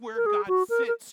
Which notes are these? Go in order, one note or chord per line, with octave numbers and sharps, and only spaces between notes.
A#4
G#4
F#4
A#4
A#4